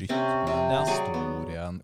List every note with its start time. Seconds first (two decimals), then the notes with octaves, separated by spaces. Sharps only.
0.09 C3 C4 C#4
0.47 C3
0.87 F#3 G#4 D5 C#6
1.14 B3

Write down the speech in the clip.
rytmen, Ja. historien,